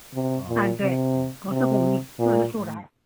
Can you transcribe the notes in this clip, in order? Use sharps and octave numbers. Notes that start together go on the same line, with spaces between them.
C3
A#2
C3
C3
A#2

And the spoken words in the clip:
啊，嗯，对，嗯不是公寓，就是住宅。